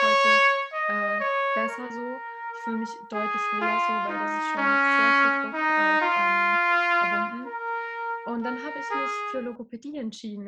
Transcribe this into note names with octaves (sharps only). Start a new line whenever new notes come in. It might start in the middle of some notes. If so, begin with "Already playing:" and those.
Already playing: C#5
D#5
C#5
A#4
G#4
F4
D#4
C#4
D#4
F4
A#4
A#4
G#4